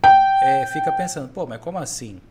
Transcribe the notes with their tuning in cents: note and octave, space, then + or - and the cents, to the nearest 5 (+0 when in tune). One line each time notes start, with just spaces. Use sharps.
G5 -10